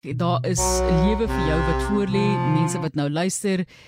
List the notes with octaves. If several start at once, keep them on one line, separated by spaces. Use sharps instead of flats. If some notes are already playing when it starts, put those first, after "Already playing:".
B2
B1 F#3
B1 C3
C3 F3